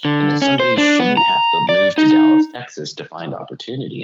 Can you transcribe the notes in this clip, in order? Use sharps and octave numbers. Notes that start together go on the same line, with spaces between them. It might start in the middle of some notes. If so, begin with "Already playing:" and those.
D3
C#4
C5
D4
B3
A#5
D5
D#4